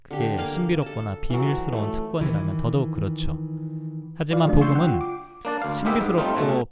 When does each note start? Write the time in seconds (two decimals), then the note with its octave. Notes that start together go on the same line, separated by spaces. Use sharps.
0.11 D3 G4
0.38 A#3 F5 G#5 D6
0.82 A4 A5
1.30 E3 F#3
1.73 A3
2.21 D#3 E3
4.31 F4 B4 D5 F5
4.46 C#3 E3 F#3 G#3 A3 D4
4.61 C6 C#6 E6 G6 C7
4.75 F#5 G5
4.87 F4
5.01 D6
5.45 A#3 D4 D5
5.62 D2 F5
5.85 G#2 G#3 A#3 B3 G4 E5
6.01 G#2
6.18 G3 A3 C4 D#4 F4
6.37 B2 A3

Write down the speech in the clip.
그게 신비롭거나 비밀스러운 특권이라면 더더욱 그렇죠. 하지만 복음은 신비스럽고